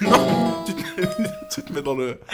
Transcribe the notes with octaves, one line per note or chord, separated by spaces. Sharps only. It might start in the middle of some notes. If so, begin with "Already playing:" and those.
G#2 C3 D#3 F#3 G#3 C4
E3 F#3 A#3
E4
D#5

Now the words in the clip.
non, mais tu te, mets, tu te mets dans le.